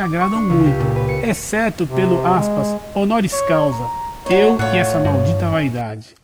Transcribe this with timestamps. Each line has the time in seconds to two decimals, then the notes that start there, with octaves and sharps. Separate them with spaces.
0.03 D6
0.21 C#6
0.35 D4
0.50 C#2
0.66 G4
0.79 A#2
0.96 B4
1.09 C#7
1.87 C3
2.37 G#3
3.33 C#5
3.72 A#5
4.26 F#3 D#4 C#5
4.59 A2 A3 F4 C#5 F#5
5.05 G2
5.48 C#4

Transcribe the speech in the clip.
agradam muito, exceto pelo aspas honoris causa, eu e essa maldita vaidade.